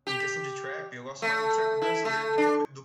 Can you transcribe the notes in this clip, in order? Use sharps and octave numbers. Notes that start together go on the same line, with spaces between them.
G4
A3
E4
A3
D4